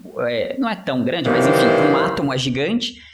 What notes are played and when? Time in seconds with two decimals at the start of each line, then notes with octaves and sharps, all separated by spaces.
1.25 F#2 C3 D#3 E3 A#3 C5